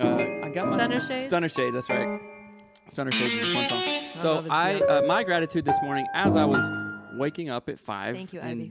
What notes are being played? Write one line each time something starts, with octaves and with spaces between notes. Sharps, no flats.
C2 A2 E3 F#3
G#4 D5 C7 D#7
A1 C3 D#3 E4 D5 D#6
G6
C#6
G#3 D5 A5 C7 D7
A2
A#3
F3
C#4
F#4
D4
C#5
G5
G#1
F6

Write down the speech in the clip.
Uh, I got my Stunner Shades? Stunner Shades. That's right. Stunner Shades is a fun song. don't So I, uh, my gratitude this morning, as I was waking up at five you, and Ivy.